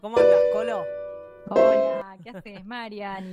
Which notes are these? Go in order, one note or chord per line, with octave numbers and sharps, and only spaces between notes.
B4 D5
C5 E5